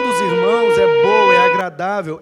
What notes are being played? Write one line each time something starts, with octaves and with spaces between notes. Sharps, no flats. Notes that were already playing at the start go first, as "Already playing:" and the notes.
Already playing: B4
A#4
B4